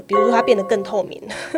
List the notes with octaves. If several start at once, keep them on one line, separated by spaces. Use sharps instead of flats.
G4 C5 F5